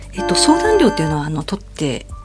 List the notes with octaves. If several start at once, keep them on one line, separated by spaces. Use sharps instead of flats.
D4 F4 G6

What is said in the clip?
えっと、相談料っていうのはあの取って